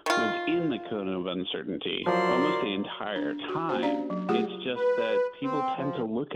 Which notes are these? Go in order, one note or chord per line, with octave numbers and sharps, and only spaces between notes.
D#3 F4
F3 F#3 E4 A#4 D5 C6
D4
F#4
A#3 C#4 F#4 C5
C#4 D4 G4 D5 F5 A#5
F#3
A3 F4 G4 G#4 F#5
B4
C4
F3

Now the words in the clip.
was in the cone of uncertainty almost the entire time. It's just that people tend to look